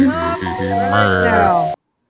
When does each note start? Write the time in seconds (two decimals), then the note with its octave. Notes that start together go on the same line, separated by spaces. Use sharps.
0.08 D#6
0.22 F#4 A#5 C#6
0.46 F#5 A#5
0.58 B4
0.70 F5 G#5
0.95 B4 C#5
1.13 D#5
1.31 F#4 C#5 F5
1.49 D#5 F#5